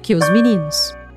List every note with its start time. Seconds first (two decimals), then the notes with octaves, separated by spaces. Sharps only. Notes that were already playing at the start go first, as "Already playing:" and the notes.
0.21 D5 C#6 G6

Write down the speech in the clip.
que os meninos.